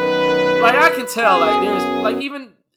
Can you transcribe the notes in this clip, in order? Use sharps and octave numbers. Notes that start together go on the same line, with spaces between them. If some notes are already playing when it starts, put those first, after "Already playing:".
Already playing: F#2 D#3 F#3 B3 B4
F#2 F#3 B3 G#4
G#4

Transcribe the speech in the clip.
like I can tell, like there's like even